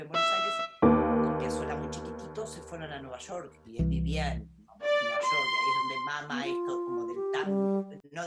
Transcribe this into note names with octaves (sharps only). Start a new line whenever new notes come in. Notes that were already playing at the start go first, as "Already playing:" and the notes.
E5
D#2 A#3 B3 D6
C2 E3
D5
C6
B3
F4
G4
G3